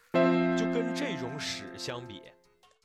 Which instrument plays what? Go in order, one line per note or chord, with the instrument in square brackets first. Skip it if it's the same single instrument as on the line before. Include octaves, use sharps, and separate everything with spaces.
[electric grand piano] F3 C4 C5 E5